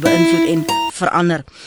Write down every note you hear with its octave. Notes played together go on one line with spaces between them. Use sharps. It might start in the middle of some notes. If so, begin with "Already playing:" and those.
E4
A#5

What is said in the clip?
beïnvloed en verander